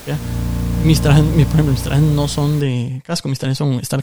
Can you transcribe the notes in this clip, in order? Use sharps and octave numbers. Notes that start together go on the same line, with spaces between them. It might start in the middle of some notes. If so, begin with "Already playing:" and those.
A#1 F2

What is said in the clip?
sea. Mis trajes, mi- por ejemplo, mis trajes no son de casco, mis trajes son Star